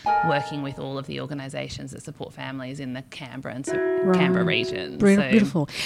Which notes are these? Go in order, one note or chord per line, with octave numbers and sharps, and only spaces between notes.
A4 A#4 D#5 G#5
E4 F#4 E5 B5 G#6